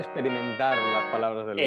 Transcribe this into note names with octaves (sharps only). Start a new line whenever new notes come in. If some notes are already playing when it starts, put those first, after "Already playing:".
Already playing: F#2 D#3 F#3
A#4
G#2 D#3 F#3 C#5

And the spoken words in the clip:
experimentar las palabras del Buda.